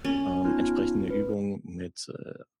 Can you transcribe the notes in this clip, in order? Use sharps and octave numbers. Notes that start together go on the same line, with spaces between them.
C#4
B3 D#4 F4
B4